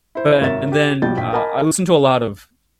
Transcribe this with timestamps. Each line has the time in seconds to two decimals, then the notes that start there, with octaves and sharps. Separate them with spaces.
0.15 E4 C5
0.41 G#1 A#4 C#5 E5 A6 E7
0.72 G4
1.02 B1 F3 G3 G6 A6
1.17 A#1 G5 B6
1.33 A#4 D#5 G#5 A5 B5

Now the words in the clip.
But and then uh, I listen to a lot of